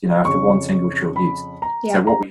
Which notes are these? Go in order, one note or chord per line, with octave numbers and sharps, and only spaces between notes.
F2 C#3 C#6
B5
A#5
A#5